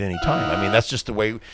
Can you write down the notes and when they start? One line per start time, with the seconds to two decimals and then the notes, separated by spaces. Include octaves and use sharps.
0.13 F#5
0.17 F5
0.22 E4
0.26 D#4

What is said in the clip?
any time. I mean, that's just the way